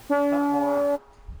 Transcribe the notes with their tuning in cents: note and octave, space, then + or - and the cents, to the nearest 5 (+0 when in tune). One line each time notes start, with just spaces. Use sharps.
D4 -45